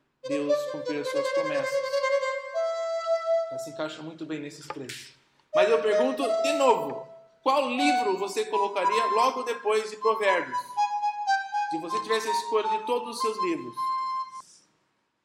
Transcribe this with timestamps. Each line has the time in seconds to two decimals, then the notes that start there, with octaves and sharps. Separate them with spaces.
0.23 C5
0.29 C#5
0.48 D5
0.66 C5
0.84 B4
1.04 C5
1.14 C#5
1.23 C5
1.33 C#5
1.43 C5
1.52 C#5
1.62 C5
1.72 C#5
1.82 C5
1.91 C#5
2.01 C5
2.10 C#5
2.20 C5
2.54 E5
5.53 D#5
5.90 D#5
6.21 F5
6.27 E5
7.77 F#5
8.52 B5
8.84 B5
8.90 C6
10.01 C6
10.27 B5
10.51 B5
10.77 G#5
11.02 G#5
11.27 G5
11.52 G#5
11.89 C6
12.09 C6
12.27 A#5
12.63 A5
13.20 C6
13.38 C6
13.77 C6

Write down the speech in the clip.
Deus cumprir as suas promessas. Ela se encaixa muito bem nesses três. Mas eu pergunto de novo: qual livro você colocaria logo depois de Provérbios? Se você tivesse a escolha de todos os seus livros,